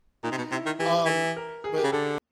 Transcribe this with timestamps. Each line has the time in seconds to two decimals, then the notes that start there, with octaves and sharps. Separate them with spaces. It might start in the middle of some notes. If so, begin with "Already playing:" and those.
0.23 A#2 D#4
0.32 C3
0.38 B2
0.51 C3 E4
0.66 D#3
0.80 E3 G4
1.06 E3
1.36 A#4
1.64 G#4
1.78 G4
1.84 C#3
1.92 D3 A4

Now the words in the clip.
um but